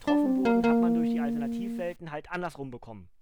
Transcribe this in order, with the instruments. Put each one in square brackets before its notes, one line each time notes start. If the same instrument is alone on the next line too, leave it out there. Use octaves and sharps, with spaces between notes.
[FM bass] D4
C4
A#3
A#3